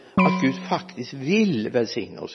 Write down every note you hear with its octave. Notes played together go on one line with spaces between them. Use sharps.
F#3 B5 C6 D7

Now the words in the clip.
att Gud faktiskt vill välsigna oss.